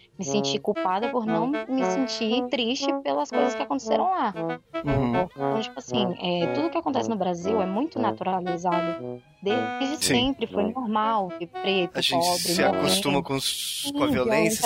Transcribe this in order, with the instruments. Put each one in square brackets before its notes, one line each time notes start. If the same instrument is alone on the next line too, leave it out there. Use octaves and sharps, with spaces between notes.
[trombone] C#3
[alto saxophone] E4
C#4
[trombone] E3 [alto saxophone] B3
[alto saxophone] A3
[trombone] F#3 [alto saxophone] A3
[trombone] B3
C#4
[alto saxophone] A3 [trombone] B3
[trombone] A3
[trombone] E3 [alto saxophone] A3
[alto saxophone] B3
E4
[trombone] C#3 [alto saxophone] A3
[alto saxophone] A3
[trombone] C#3 [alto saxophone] B3
[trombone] B2
[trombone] B2 [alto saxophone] C#4
[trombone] A2
[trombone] F#2 [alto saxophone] E4
[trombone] A2
[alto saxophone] F#4
E4
[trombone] B2
[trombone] A2 [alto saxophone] B3
[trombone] F#2
F#2
[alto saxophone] C#4
E4
F#4
[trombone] F#2 [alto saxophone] E4
[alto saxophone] F#4
E4